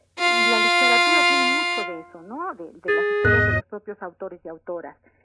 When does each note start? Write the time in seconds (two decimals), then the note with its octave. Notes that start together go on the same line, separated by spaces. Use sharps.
0.19 F4 F5
2.88 G#4 A6
3.25 E1 G#2 B3 D#5 F#6